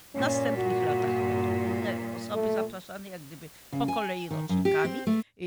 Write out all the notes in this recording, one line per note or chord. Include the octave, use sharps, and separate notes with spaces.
G2 A#2 C#4
F#4
A3
C#3
G#5
D#3
F#2
G4
C4
A3